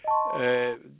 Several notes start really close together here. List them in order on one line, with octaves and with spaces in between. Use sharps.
D#5 A5 C#6 C6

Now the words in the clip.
äh,